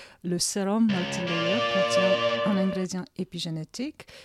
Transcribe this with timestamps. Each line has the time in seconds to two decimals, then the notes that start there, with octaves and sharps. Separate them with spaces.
0.89 C#2
1.28 A#3 F4 D5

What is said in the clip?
le sérum multilayer contient un ingrédient épigénétique